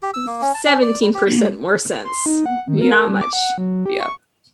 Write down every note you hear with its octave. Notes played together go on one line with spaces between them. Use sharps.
G4
E6
A#3
C#4
A5
C#4
D5
G3
G4
C6
D#4
F#5
D#3
A#4
G3
D6
F#5
F#3
G4
C#6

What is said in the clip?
seventeen percent more sense. Yeah. Not much. Yeah.